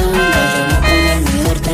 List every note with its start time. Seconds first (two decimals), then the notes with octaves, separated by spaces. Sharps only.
0.14 C5 F5
0.82 D#5 C7